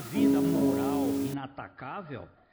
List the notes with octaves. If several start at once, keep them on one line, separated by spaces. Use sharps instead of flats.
F#2 C#3 G#3 C#4 E4
F#2 C#3 G#3 C#4 E4